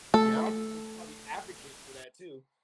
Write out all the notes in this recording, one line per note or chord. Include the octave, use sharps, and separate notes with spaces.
A3 A4